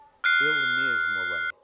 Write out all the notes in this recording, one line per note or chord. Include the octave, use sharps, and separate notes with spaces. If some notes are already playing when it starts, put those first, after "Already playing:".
F6 F#6 C7